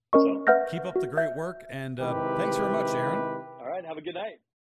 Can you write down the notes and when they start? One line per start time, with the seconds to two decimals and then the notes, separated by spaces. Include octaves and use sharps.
0.13 C#4 A#4 D#5 C#6
0.47 B4 E5 F#5 F6 G6 A#6
0.96 F#4
1.17 E5 G6
2.01 C3 D#3 G#3 E4 G4 B4